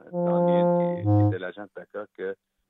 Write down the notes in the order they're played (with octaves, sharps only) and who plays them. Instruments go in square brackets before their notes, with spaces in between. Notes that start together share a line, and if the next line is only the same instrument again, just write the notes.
[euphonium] F3
[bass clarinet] G#2